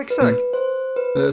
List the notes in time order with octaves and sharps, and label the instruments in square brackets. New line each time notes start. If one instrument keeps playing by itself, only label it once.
[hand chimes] B4
C5
B4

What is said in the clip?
exakt. Mm.